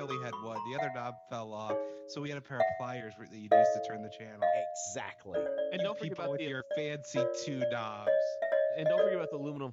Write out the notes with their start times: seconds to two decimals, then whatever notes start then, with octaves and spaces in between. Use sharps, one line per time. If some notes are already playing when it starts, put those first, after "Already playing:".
Already playing: F#4 A4 C5
0.10 C#6 D#6
0.33 B5 C#6
0.55 A#5 C6
0.78 E5 F#5
1.70 D#4 G#4 C#5
2.60 E5 F#5
3.51 E4 A4 C#5 D#5 F5
4.42 D#5 F5
5.34 C#4 E4 A4 C5 D5
5.46 C#5
5.58 D5
5.79 D5
6.25 C#5
6.71 D5
7.16 F4 A#4 C#5 D5
7.61 D5
8.07 C#5 D#5
8.42 E5
8.52 C#5 D#5
8.86 D#5
8.97 F#4 A4 C#5 D5